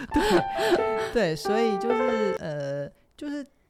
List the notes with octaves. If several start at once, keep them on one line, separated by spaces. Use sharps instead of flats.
A5
G5
E5
A4
G4
A4
C5
A4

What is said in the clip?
对对，所以就是呃，就是。